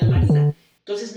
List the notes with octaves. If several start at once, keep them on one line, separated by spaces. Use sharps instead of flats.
A2
B2
E2
G2
D3